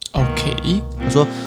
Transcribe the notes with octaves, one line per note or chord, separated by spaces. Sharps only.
C2 B2 D#3 G#3 A#3
A#2 G3 C4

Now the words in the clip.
OK，他说，